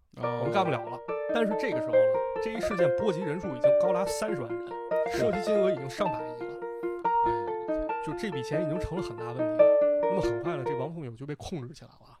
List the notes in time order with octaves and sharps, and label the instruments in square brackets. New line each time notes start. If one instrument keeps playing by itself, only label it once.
[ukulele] A#4 D5
F4
G4
A#4
A4 D5
D#4
A4
D#4
G4 C5
A#4
A4
F5
F4
D#5
D5
F4 C5
A#4
A4
D4
G4 D5
A#4
A4
F4
F4
A#4
A#4 D#5
F5
F4
D#5
A4 F5
D#5
F4
A4 F5
D#4
A5
A#4
F4
A#4
F4
A#4 A#5
F4
A4
D#4
A#4 A5
F4
A4
D#4
A4
F4
A4
D#4
A4 D5
D4
A#4
F4
F4
A#4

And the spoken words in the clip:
我我们干不。了了。但是这个时候呢，这一事件波及人数已经高达三十万人，涉及金额已经上百亿了，哎呦我的天！就这笔钱已经成了很大问题。那么很快呢，这王凤友就被控制起来了。